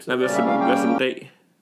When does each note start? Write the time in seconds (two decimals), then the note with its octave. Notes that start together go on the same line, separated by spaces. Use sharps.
0.21 C#3 G3 A#3 C#4 D5
0.34 E5
0.47 F5
0.60 G5